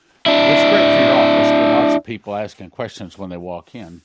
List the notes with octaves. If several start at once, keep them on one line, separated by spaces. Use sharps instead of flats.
D4 E4